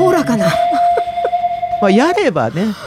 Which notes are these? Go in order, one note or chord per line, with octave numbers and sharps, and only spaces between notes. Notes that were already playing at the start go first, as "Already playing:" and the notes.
Already playing: E5
F5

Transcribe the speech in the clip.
おおらかな。まあ、やればね。